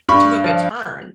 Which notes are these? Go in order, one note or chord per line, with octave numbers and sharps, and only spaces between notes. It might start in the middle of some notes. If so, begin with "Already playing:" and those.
G2 B5 C#6
F3